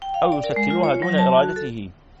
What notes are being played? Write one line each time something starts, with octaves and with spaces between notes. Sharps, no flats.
G5
F5
D5
A#4
G#3
F4
C#5
F#3
A5
F#4
A4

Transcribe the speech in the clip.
أو يسكنوها دون إرادته